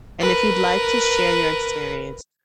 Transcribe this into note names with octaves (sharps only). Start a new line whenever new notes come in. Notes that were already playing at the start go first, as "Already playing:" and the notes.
A#4 B4